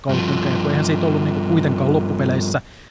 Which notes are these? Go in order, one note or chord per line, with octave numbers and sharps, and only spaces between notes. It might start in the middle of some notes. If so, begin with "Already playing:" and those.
G2 F3